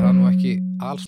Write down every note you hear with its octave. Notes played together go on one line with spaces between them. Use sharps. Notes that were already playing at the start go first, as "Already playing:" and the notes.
Already playing: F#3